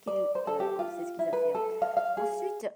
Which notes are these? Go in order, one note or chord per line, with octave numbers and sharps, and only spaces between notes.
D5
C5
A4
G4
F4
E4
B4
A4
F5
F5
G#4